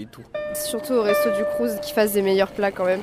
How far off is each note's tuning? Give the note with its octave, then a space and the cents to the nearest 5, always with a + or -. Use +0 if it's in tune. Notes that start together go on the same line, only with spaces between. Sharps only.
D5 +40
D5 +15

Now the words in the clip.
et tout. Surtout au resto du Cruz qui fassent des meilleurs plats quand même.